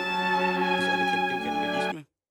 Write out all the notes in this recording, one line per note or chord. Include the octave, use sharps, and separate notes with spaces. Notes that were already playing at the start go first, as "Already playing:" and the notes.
Already playing: F#3 C#4 A5
G#5
F#3 A3 D4 G#5